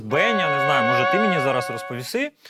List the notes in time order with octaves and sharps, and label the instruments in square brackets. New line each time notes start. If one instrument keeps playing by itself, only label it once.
[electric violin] C#5 F#5